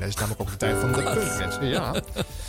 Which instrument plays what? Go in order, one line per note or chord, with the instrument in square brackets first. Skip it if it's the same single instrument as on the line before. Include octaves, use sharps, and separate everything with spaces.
[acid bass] G2 [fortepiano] D3 G3 [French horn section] G#3 B3 [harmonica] F#5 F6